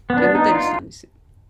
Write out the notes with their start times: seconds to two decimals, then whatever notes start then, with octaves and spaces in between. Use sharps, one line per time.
0.10 B3
0.17 D4
0.35 D#4
0.51 F4